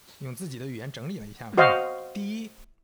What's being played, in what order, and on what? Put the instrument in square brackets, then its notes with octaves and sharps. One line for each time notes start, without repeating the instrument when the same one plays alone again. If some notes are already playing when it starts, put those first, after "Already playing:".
[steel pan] F#4 C5 D#5 F5